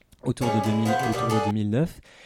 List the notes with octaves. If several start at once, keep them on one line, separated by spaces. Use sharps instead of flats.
G3 G#3 C#4 C#5
G#3 E4
B3 F4 B4 C5
C3 A#3
B2 G3 D5
D4 G#4 A4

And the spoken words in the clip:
autour de, 2000, autour de 2009